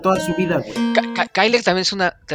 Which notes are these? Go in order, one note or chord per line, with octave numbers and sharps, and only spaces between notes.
D#4
A#3 C5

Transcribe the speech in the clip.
toda su vida, güey. Ky- Ky- Kyler también es una,